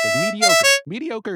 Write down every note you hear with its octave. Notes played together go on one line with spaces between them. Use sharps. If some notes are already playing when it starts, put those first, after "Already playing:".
Already playing: E5
F5
E5
C#5